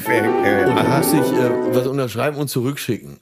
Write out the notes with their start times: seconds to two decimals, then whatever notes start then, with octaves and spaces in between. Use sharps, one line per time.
0.05 A2 A4
0.16 F#4
0.22 B2 G4
0.38 F#2 G4
0.48 F#4
0.53 F#2
0.58 F#4
0.69 E2 A4
0.75 F#2
0.79 E2
0.84 A4
0.90 E2
1.01 F#2 G4
1.11 D#3
1.16 B4
1.22 C3
1.32 B2 A4
1.43 D#4
1.64 B2 C4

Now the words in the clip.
äh, Und dann aha. musste ich äh, was unterschreiben und zurückschicken.